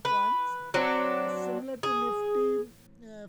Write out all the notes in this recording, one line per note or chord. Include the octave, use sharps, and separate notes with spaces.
B4
F#3 C4 D4
G#4